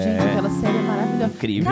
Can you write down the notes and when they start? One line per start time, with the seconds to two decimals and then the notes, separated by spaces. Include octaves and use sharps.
0.19 F2 C#3 F3
0.65 D#3 G3 A3 B3 F4 F#4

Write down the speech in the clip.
Gente, aquela série é maravilhosa. Incrível.